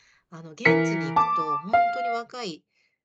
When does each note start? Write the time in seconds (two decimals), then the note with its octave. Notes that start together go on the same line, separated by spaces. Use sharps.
0.65 E3 A#4 B6 C#7
1.16 A5 D6
1.73 F5